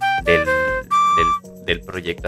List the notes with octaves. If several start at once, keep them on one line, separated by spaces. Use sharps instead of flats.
G5
D5
C5
D6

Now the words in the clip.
del, proyecto.